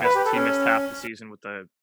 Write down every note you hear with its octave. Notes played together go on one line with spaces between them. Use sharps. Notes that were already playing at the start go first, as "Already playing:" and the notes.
B4
G4
A4
C#4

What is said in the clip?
he missed he missed half the season with the